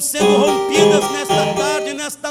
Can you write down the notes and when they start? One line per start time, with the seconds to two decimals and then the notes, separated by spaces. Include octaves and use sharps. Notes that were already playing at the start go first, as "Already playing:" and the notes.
0.20 G#2 G3 G#4 C5
0.47 G4 A#4
0.74 G#2 D#3 G3 G#4 C5
1.01 G4 A#4
1.29 F2 D#3 G#3 G4 A#4
1.56 D#4 G4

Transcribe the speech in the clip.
sendo rompidas nesta tarde, nesta